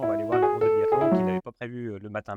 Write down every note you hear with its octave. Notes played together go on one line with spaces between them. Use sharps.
E4
F#4
G#4
A4
G#4
E4
F#3